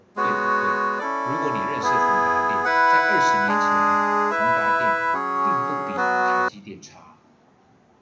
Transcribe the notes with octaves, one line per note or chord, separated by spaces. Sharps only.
G#3 B3 F#4 C#5
C#4 E4 A4 D5
B3 E4 G#4
E4 B4 F#5
G#3 D4 G#4
E4 B4 E5
F#3 C#4 G#4 C#5
F#3 B3 F#4